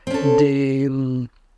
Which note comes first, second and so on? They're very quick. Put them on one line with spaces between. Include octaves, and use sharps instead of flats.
C4 C#4 A4